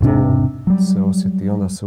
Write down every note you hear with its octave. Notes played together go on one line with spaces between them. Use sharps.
E1 G#2 C3 D4
F#3 G3